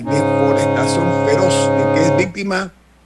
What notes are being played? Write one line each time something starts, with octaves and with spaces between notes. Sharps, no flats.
G#2 C#3 C#4 D#4